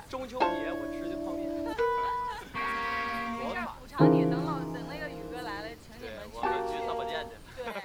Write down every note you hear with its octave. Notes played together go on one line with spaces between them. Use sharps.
D4 E4 F4 C5 C#5 A5
A#4 B4
A#3 B3 C#4 G4 C#6
C#3 E3 F3 D#4 G#4 A#4
A#3 F#4 G4 A5